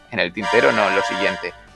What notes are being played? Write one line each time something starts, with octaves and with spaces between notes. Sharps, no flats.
D5 F5 A#5 B5 G6 G#6